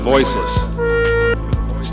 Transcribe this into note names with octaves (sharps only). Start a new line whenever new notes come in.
B4
A#4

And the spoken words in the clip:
voiceless. It's